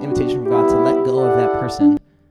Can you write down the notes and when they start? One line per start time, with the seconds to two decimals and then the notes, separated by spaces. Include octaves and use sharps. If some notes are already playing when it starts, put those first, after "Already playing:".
Already playing: G3 B3 D4
0.11 F#4
0.45 G3 B3 E4 G4
1.16 E4 A4 D5 F#5
1.80 D4